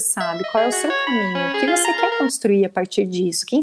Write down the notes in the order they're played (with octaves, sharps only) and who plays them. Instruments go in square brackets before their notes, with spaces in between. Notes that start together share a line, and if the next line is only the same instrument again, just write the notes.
[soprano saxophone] E5
D#5
G#4
F#4
C#5
B5
C#4
G#4
F4
A#5
A#4
A#4